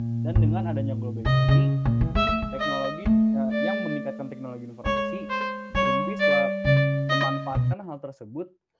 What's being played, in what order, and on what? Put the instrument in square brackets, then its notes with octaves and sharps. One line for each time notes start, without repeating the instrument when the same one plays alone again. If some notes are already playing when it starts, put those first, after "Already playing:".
Already playing: [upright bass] A#2
A2
[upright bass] C3 [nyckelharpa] D#5
[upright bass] C#3
A#2
E3
[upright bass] G#3 [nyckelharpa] E5
[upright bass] A3
G#3
[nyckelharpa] D#5
[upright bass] A3
[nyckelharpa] D5
[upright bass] G#3 [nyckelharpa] C#5
[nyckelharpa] C5
[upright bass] G3 [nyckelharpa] C#5
[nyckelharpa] D5
[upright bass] C#3 [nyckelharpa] D5
[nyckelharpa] D#5
[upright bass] B2